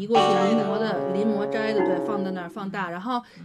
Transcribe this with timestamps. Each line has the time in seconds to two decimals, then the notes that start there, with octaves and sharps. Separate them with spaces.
0.15 D3 G3 D4 F#4 G#4 G5
0.41 E6
0.67 A3
0.94 C#3
1.78 D#4 E4 F#4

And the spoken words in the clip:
移过去临摹的临摹摘的，对，放在那儿放大，然后，